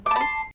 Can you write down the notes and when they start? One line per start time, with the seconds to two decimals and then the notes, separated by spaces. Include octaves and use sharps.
0.06 D6
0.11 A5
0.16 B5
0.21 C6